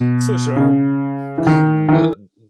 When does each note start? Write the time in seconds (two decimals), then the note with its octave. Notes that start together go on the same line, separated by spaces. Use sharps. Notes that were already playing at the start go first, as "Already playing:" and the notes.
Already playing: B2
0.56 C#3
1.38 E3
1.47 D#3
1.88 D#3
1.92 E3